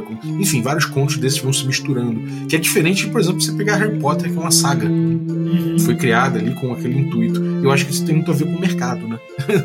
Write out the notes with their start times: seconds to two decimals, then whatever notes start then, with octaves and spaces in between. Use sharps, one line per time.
0.24 D#3
0.63 D3
1.00 D#3
1.39 D3
1.77 C#3
2.15 C#3
2.53 D3
2.91 D#3
4.05 F3
4.44 E3
4.83 E3
5.21 E3
5.58 E3
5.97 F3
6.73 E3
7.11 F3
7.87 F3
8.26 F3